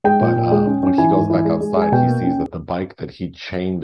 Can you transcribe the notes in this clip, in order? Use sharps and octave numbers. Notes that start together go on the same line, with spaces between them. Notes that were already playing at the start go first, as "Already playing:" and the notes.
G#3 G5
A#2
A#2
G#3
C#4
C#4
E3 G#5
G#2
E3
G#3
G#3
G#3
G#5
B2 G5
A#3
C#4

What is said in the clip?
But um, when he goes back outside, he sees that the bike that he chained